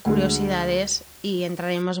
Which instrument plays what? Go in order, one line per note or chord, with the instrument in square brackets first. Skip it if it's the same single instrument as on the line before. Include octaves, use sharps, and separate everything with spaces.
[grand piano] D2 D3 G#3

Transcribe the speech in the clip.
curiosidades y entraremos